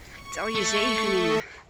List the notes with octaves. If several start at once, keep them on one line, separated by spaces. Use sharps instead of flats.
C#6
A3
A4 E5 D#6